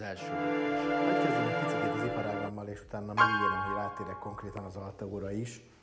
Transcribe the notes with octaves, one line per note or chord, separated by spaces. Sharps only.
D3 E3 D4 D5 F5
G#5 C6 C#6 F6 G6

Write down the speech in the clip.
első lépés? Hagy kezdjem egy picit az iparágammal, és utána megígérem, hogy rátérek konkrétan az Alteóra is.